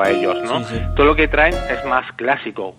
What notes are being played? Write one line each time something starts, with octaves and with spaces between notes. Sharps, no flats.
F4 D#5
E1
C#5 E5 F5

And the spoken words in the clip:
a ellos, ¿no? Todo lo que traen es más clásico.